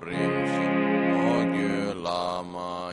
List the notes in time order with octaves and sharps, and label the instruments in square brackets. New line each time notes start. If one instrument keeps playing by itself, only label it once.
[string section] C#3 F3 G#3